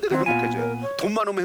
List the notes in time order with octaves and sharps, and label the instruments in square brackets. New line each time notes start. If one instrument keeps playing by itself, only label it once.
[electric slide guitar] D#3 F#3 [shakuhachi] C4
[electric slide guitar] A#2 B3 G#5 [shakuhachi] F4
[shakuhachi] A#4
C#5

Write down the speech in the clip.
내가 행복해져요? 돈 많으면